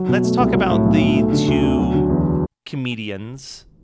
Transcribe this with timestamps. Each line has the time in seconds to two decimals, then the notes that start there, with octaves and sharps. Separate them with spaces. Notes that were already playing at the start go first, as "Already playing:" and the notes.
Already playing: F#3
0.08 B2
0.24 A3
0.40 C2
0.55 F#3
0.70 A2
0.86 B1
1.01 B1
1.17 A3
1.32 D3
1.48 D2
1.63 D2
1.79 F#3
1.94 D3
2.09 E2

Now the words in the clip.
Let's talk about the two comedians